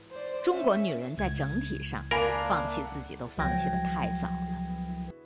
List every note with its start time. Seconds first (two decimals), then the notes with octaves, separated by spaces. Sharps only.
0.12 C5 D5
0.51 C#4 E5
1.18 C#2 G#6
2.11 A#3 D4 A#4 G#5 B5
3.38 C#2 F3 F#3 G5 G#6 A#6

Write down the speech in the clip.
中国女人在整体上放弃自己都放弃的太早了。